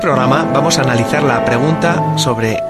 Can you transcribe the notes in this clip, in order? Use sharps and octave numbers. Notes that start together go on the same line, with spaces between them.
E3 G#3 A3 C4
B1 A#4 A#5
D3 D#3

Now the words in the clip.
programa vamos a analizar la pregunta sobre